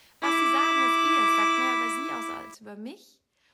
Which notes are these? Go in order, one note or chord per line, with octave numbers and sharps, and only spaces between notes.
E4 D6